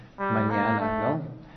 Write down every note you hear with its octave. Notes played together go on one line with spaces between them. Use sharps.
G3
A#3
A3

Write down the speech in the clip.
Mañana, ¿no?